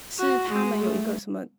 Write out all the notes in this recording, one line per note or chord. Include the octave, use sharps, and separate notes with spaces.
F#4
G#3
A3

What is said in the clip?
是他们有一个什么？